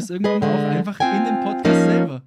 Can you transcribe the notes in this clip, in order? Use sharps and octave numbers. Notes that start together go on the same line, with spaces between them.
G#4 B4 D#5
D3 G#3
C4 F4 G5 G#5
F3 A#3 C#4 D#4